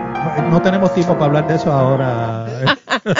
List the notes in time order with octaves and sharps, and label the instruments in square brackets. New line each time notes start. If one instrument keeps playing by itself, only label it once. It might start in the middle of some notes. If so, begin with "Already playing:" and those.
Already playing: [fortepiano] C2 A#2 F3 A#3 G#5
G5
C2 A#2 F3 A#3 F5
C#5
F2 C3 E3 G3 A#3 E5
F5
C5
A#4
F2 C3 E3 G3 A#3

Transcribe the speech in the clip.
no tenemos tiempo para hablar de eso ahora.